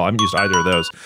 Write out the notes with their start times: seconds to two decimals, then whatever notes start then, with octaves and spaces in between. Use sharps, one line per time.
0.19 C#6
0.38 F#6
0.54 B5
0.72 F7